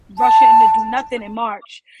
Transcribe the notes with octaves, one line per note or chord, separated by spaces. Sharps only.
A5